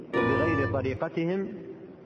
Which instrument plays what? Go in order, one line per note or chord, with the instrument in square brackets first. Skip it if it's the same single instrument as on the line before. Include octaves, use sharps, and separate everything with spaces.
[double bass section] A1 F#2 [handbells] C#4 F4 [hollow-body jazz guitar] A#4 B4 [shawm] D5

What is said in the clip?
وبغير طريقتهم